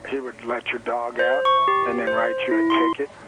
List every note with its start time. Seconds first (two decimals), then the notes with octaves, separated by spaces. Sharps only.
1.19 C5
1.45 C#6
1.68 G4
2.07 C5
2.51 E4
2.70 C6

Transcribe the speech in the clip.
He would let your dog out and then write you a ticket